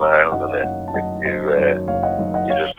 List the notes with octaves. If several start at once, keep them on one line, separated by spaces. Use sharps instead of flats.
F#1 A#5 C#6
F#2 D#3 F#3 D#5 F#5
C#5 F5
F#1 D#5 F#5
A5
F#2 D#3 F#3 D#5 F#5
F#1 C5 D#5
F#2 D#3 F#3 C#5
F#1 C#5 F5
D#5 F#5
F#2 D#3 F#3
D#5 F#5
C#5 F5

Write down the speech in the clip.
Ireland, and then you you, uh, you just